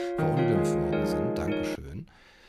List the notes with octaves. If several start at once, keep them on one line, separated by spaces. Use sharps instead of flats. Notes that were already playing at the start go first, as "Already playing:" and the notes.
Already playing: F4 C#5 F5
D#3
F3 F4 C#5 F5
G#3
G#3 D#4 A#4 C#5
F3
G#3
D#4 A#4 C#5